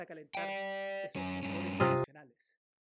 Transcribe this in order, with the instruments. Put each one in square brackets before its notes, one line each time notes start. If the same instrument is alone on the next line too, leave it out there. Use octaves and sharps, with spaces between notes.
[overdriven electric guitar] D5 G5
F#2 C#4
G2 C#4
[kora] C3 F4 D#5